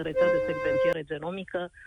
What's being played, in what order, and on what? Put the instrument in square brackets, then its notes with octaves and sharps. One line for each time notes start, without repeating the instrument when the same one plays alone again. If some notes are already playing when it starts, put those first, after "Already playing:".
[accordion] G#2 C5
G#2
G#2